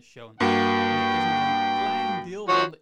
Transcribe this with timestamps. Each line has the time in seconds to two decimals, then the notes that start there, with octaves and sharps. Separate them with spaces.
0.40 G2 A#3 F#4 G5
2.49 F3 F#4 C#5